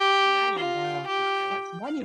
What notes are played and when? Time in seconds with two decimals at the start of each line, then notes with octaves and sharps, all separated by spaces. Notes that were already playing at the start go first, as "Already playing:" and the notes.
Already playing: G4
0.59 F4
1.08 G4